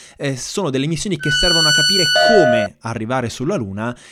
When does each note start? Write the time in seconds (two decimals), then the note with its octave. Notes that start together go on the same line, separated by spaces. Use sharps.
1.22 F#6
2.16 D#5 F5